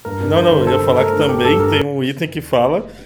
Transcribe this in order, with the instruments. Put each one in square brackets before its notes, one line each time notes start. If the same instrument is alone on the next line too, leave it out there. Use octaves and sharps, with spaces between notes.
[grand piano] G2 [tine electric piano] A#4
[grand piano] D4
[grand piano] G2 [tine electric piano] C5
[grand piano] D3
[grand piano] D3 [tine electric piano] A4
[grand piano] D4
[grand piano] A3 [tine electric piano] A#4
[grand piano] D4
[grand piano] A3 [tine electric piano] G4
[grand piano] G2 [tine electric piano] A4
[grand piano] D4 [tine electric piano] A#4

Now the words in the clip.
Não, não, eu ia falar que também tem um item que fala